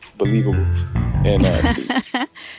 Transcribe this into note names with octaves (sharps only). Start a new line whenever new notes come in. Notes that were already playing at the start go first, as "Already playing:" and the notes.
C3
F2
A#1 A2
F#1
B1
D#2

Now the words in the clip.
believable, and uh,